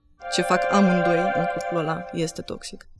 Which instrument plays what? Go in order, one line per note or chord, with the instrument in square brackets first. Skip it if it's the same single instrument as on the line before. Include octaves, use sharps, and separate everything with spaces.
[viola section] C5 D5 F5 G5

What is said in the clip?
ce fac amândoi în cuplul ăla este toxic.